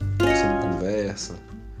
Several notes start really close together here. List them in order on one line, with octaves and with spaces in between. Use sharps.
F4 C#4 D#5 C#5